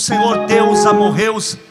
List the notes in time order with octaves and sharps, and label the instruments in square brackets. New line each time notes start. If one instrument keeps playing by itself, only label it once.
[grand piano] G#3 [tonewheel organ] G#5
[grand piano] F#4 [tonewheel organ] D#5
[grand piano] G#3 [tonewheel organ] G#4
[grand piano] F#4
G#3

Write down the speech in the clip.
Senhor deu os amorreus